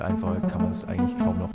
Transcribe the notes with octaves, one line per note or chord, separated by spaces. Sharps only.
A3
G#3
F#3
A3
B3
A3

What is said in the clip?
einfacher kann man es eigentlich kaum noch